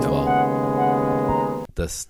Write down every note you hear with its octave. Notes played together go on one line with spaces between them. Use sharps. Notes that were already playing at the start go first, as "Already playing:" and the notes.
Already playing: D#2 C#3 G#3 B3
F#5
F#5
A#5